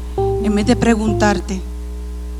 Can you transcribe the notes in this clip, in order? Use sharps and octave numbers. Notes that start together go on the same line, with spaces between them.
A2 G4
A3
A2
A3
A2 F4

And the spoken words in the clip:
En vez de preguntarte,